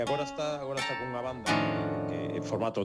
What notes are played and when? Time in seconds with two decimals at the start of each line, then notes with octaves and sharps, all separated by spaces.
0.07 C#4
0.77 A4 G5 A5 A#5
1.46 A2 D#3 F3 C#4 D4 F#4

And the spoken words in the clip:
agora está, agora está cunha banda eh, que é formato